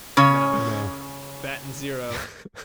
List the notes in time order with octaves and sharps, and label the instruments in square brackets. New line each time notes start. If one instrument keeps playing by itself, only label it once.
[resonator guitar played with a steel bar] C#3 C#4 C#5